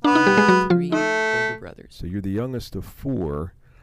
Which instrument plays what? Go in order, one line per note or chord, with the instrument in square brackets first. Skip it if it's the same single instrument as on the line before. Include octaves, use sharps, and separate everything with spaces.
[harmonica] B3 [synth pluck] D4
[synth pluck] D#4
G3 G4
G#3 G#4
F#3 F#4
F3 F4
[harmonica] A3 [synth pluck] D#4